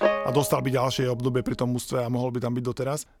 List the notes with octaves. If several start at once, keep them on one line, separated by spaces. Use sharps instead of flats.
G#3 C#5 D#5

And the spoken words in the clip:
a dostal by ďalšie obdobie pri tom mústve a mohol by tam byť doteraz.